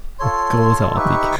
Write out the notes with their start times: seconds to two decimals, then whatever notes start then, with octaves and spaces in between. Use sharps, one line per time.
0.19 F4 A4 C#5 C6
0.94 D#4 G4 B4 E5 C#6 E6